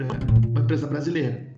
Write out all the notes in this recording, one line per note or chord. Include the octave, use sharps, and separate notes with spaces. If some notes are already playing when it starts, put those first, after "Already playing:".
D#3
C3
A2
A3
A#2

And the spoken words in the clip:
ano, uma empresa brasileira.